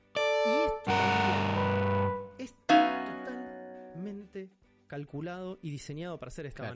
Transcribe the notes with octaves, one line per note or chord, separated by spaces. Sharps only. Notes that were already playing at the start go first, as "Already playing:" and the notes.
A4 D5
G2 A#4 F#5
B4
F#3 B3 C#4 D#4 E5 F5